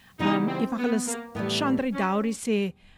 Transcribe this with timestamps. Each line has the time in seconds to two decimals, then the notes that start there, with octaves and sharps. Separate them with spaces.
0.19 C#3 E3 G3 B3 D#4
0.48 C4
0.78 B3
1.06 A#3
1.35 A2 E3 G3 B3
1.93 C#4